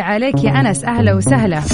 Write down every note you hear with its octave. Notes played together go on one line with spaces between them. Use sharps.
C#3
C#3
C3
G#2
G2
C3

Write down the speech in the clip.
عليك يا أنس أهلا وسهلا.